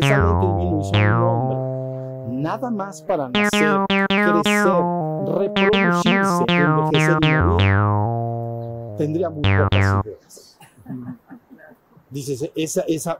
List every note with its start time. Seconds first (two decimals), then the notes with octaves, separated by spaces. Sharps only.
0.02 C#3
0.20 F2
0.39 G2
0.57 F2
0.71 G#2
0.76 G2
0.94 G#2
1.12 A#2
1.40 C3
2.79 D#3
3.07 G3
3.35 G#3
3.53 G#3
3.71 G3
3.90 G3
4.10 G3
4.18 G#3
4.46 G#3
4.65 G3
4.73 F3
5.01 D#3
5.19 G3
5.38 G#3
5.56 G3
5.73 G3
5.84 F3
6.06 F3
6.12 G3
6.30 F3
6.48 F3
6.67 D#3
6.94 D#3
7.22 D#3
7.40 F2
7.59 G2
7.78 G#2
8.06 A#2
8.89 G#2
9.16 G2
9.44 G2
9.72 G2